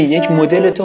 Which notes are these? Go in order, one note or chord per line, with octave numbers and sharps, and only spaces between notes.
D4 E5
G4 B4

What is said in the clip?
یک مدل تو